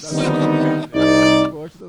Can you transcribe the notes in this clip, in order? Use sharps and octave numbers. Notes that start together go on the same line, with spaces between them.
D3 D#3 G3 B3 C4 D#4
C2 D#4 D5